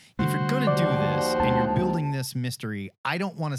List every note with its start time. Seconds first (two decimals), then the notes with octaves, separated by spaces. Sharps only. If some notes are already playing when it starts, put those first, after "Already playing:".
0.19 D3 G3 A3 F#4 C5
0.67 D#2 F3 D5
1.40 D2 G#3 A5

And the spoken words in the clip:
if you're going to do this and you're building this mystery, I don't want to